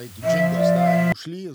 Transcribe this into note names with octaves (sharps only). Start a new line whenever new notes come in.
F3 E5
D5
F5
E5